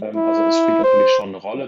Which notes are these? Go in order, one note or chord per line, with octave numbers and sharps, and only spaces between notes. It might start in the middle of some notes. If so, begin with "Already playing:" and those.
E4
C5